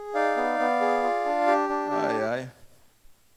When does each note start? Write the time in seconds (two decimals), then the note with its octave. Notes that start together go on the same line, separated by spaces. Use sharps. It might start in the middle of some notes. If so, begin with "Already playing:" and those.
Already playing: G#4
0.14 D#4 D5 F5
0.37 B3
0.59 B3
0.81 G#4
1.03 F4
1.25 D4
1.47 G4
1.69 D4
1.91 G4